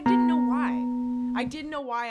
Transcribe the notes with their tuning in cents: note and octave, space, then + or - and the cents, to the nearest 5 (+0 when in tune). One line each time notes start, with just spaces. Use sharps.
B3 +0 A#5 +0